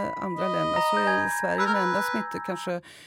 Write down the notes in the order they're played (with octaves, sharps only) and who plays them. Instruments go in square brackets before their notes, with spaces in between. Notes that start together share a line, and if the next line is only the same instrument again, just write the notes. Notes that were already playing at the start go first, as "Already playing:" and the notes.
Already playing: [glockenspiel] B5 B6
[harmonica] D#5
[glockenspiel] A#5 A#6
G6
G#5 G#6
[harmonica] B4 [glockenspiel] E6
[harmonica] A#4
B4